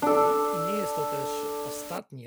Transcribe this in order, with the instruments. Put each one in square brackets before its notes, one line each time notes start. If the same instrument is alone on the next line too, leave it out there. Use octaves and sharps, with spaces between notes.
[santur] D4 A4